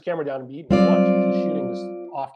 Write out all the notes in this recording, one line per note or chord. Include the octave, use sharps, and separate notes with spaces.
F#3 G3 C4 F4 D5